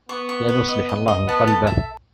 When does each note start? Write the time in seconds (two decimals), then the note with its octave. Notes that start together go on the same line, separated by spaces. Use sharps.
0.09 B3 C#6
0.29 C#6
0.49 B4
0.68 D#5
0.89 D#5
1.08 D#5
1.28 B3 A5
1.47 A4
1.67 E5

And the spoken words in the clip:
بأن يصلح الله قلبه